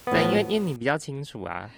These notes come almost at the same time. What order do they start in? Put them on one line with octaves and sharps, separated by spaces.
B3 A2 F3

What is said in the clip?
对，因为因为你比较清楚啊。